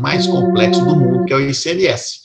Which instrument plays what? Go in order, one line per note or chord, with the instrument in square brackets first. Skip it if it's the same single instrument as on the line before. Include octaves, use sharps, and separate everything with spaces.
[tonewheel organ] F#3 F4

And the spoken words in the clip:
mais complexo do mundo, que é o ICMS.